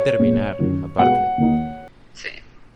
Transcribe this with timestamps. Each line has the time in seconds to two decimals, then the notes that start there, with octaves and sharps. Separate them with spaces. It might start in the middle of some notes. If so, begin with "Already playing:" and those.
Already playing: C#5
0.19 A#2 G#3 B3
0.59 F#2 D#3 F#3
0.98 B2 G#3 B3 F#4 B4 F#5
1.37 D#2 D#3 A#3 D#4